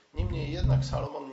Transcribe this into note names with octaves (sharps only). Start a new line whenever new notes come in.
G2
C#3
C#2
C3 F#3
A#3
B2